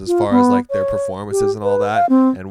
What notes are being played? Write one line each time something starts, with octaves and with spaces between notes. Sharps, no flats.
F4
B3
C#5
G4
B4
F5
C4